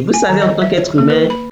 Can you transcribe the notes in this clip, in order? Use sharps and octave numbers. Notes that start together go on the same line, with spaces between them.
G#5
D#3
D#5
E5
C#5
A#3
B4
B5